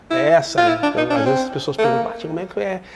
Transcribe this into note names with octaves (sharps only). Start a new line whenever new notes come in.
E4
F4
E4
D4
D#4
D4
C#4
C4
A3
A#3